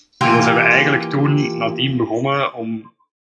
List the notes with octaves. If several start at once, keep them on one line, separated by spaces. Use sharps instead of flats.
E3 A#3 F4 G4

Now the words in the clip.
en dan zijn we eigenlijk toen nadien begonnen om